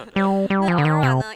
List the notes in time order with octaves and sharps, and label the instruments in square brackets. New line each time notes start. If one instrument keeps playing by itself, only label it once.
[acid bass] G3
G3
F3
D3
D#3
C3